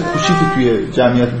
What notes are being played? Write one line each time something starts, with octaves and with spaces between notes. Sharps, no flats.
F4
D#5
G4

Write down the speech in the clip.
کوچیکی توی جمعیت